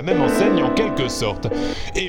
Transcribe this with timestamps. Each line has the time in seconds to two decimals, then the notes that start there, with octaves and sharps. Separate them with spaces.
0.11 B3 D4
0.23 A3 C4
0.35 C4 E4
0.46 B3 D4
1.51 B3 D4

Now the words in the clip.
même enseigne en quelque sorte. Eh